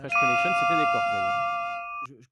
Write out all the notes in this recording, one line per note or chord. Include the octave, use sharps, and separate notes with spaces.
F5 D6 D#7